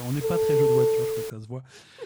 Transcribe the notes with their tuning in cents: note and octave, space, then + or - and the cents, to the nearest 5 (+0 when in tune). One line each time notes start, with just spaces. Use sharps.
A4 +5